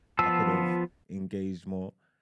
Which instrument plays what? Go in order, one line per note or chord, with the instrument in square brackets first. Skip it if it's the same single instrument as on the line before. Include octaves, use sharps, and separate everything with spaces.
[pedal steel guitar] F3 B3 F4 A5 E6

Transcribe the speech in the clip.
I could have Mm. engaged more.